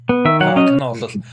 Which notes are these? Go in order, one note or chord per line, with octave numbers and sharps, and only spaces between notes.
B3
D#3 E5
F#3 F#5
C#4 D#5